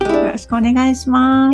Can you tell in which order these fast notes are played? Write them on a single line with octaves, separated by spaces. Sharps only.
G4 G#3 E4 D4